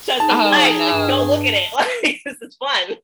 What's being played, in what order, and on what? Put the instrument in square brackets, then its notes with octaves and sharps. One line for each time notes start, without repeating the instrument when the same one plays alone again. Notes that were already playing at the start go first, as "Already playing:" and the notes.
[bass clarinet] D#4 [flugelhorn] G#4 [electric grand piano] A5
[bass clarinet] G2